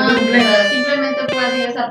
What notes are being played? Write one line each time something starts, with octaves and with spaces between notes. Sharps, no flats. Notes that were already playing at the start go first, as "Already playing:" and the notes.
A#4
C5
D5
D5
C5